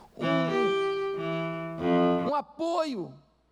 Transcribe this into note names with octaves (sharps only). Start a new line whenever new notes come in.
E3
G4
E3
F2